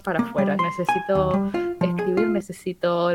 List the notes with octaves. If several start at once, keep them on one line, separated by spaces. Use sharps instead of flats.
A#3
G3
C6
G#5
D#2
G3
F4
F3
G#4
F4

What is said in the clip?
para afuera, necesito escribir, necesito